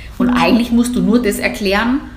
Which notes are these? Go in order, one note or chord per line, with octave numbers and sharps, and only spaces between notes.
B3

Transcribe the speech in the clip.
und eigentlich musst du nur das erklären,